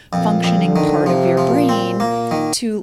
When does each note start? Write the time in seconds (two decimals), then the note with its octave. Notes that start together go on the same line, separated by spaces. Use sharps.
0.13 F2 A#2
0.44 F2
0.59 D3
0.76 D#3
1.06 C3 F3
1.37 F3
1.53 A#2
1.69 C4
2.00 A#2 A#3
2.31 D#3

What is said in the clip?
functioning part of your brain to